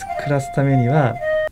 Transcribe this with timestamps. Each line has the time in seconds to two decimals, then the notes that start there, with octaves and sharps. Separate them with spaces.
0.01 G5
0.08 F5
0.16 D#5
0.22 F5
1.14 F5
1.20 D#5